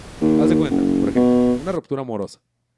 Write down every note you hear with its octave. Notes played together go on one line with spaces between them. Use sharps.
D#2
F#1
B2